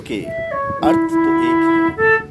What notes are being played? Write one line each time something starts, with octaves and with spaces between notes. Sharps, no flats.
E5
C#5
E4
E4
A4